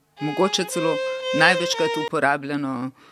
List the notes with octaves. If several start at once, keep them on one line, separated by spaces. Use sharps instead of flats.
G#4
C5
C5
A#4